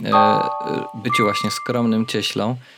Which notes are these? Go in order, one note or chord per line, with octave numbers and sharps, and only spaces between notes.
D5 G5 A5 C#6 D#6
D6 C7